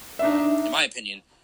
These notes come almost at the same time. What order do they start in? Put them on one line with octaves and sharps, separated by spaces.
E5 D4 D#4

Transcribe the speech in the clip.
uh, in my opinion,